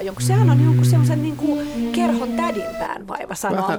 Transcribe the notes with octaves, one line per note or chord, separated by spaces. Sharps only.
B2
D4
A#3
E5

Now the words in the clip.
Jonku, sehän on jonkun semmoisen niin kuin kerhon tädin päänvaiva sanoa, Vähän.